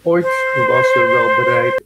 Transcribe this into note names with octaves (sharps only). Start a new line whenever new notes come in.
C5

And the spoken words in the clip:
ooit was ze wel bereid